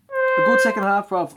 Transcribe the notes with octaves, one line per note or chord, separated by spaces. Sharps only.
C5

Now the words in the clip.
a good second half, Prof.